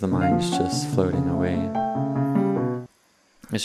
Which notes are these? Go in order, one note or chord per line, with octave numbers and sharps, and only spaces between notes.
D3
F5
F3
C#4 F#5
D3
D3
C#3
A3
A3
A3 G5
C#3
C#3
G3
B2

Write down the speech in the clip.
the mind's just floating away. It's